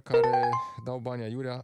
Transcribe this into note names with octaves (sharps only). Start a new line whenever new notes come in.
A#4
A5
G5
G#5
C6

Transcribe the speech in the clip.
care dau bani aiurea